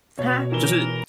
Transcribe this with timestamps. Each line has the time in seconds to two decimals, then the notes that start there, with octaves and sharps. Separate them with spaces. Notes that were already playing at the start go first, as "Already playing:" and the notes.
0.19 B2 C#5
0.52 E3 A#4 E7 G7